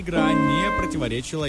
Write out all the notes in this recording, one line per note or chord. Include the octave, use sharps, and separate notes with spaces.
A3 C#4 D#4 C5